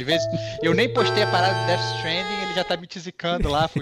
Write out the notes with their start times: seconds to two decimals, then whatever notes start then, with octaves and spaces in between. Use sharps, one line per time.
0.12 A2 E5
0.58 A#2 A4 A#4
0.97 A3 F#4 G5 E6
2.14 G#4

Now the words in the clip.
Às vezes, eu nem postei a parada do Death Stranding, ele já tá me tizicando lá, foi